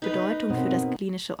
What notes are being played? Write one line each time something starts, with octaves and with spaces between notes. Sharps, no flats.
D#4 B4
B2 C4 A#4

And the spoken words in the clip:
Bedeutung für das klinische